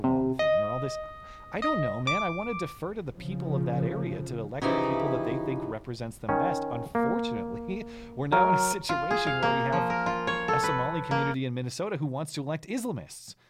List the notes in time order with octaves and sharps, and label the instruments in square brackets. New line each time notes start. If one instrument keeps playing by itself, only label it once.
[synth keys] C3
D#5
D#5
D6
[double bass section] C#3 F3
[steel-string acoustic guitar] C#3 E3 F3 D#4 E4 G4
[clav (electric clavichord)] D#3 C#4
A#3
[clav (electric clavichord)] F#3 [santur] A#4
[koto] F4
G#4
F5
A#3
F3
A#4
F4
C#5
A4
B4
A#3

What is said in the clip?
wrong thing or all this? I don't know, man. I want to defer to the people of that area to elect the people that they think represents them best. Unfortunately, we're now in a situation where we have a Somali community in Minnesota who wants to elect Islamists.